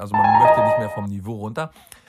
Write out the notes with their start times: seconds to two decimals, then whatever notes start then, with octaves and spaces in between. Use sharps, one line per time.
0.14 A5
0.24 G#5
0.34 A#5
0.45 D#5